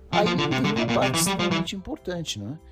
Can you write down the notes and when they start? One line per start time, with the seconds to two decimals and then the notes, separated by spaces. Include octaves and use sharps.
0.13 F3
0.26 F3
0.38 D3
0.51 C3
0.64 D3
0.76 A#2
0.89 A#2
1.02 C3
1.14 E3
1.27 G3
1.39 F3
1.51 E3